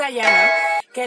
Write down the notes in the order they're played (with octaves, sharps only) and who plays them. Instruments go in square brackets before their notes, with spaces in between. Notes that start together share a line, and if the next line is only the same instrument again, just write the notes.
[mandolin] E5 G#5 C#6